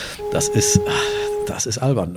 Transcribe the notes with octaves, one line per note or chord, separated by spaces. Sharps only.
G#4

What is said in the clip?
Das ist, das ist albern.